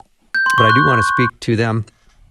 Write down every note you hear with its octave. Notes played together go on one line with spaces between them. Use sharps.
G6
C6
C#6
F#6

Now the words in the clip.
But I do want to speak to them